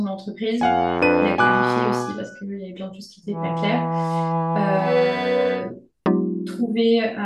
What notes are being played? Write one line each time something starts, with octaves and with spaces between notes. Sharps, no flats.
F2 F5 F#5 G#5
D4 B4 D#7
B2 G#5 D6 F#6
E3
B3 B4
F#3 G#3 B3 D#4 F4 G4